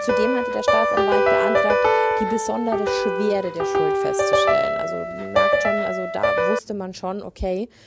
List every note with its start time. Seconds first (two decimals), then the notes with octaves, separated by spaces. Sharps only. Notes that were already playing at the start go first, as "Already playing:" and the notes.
Already playing: D5
0.09 B4
0.68 D5
0.97 G4
1.12 B4
1.26 E5
1.55 D5
1.70 B4
1.84 A4
2.72 G4
2.87 B4
3.60 G4
3.75 G4
4.19 D5
4.33 D5
4.47 E5
5.36 D5
5.53 D5
5.65 E5
6.23 D5
6.38 B4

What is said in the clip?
Zudem hatte der Staatsanwalt beantragt, die besondere Schwere der Schuld festzustellen. Also merkt schon, also da wusste man schon, okay,